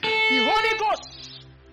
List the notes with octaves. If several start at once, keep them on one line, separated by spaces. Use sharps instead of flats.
A4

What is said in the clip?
the Holy Ghost